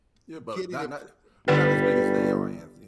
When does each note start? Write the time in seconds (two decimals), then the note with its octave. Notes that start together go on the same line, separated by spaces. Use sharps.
1.48 G1 D3 G3 B4